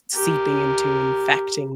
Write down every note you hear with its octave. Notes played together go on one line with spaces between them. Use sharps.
G4 A#4